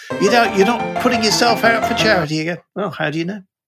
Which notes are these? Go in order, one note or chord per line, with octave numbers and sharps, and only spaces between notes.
C3 C5
C3 D5
D2 G5
A3 G5
F3 G5
D2 F5
D2 F5
E3 A5
C3 G5
C3 E5
F1 F5
E3 E5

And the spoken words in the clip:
you don't, you're not putting yourself out for charity again?" Well, how do you know?